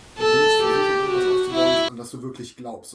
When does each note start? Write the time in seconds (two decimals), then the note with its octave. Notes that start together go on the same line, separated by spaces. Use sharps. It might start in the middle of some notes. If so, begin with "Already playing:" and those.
0.18 A4
0.64 G4
1.10 F#4
1.54 E4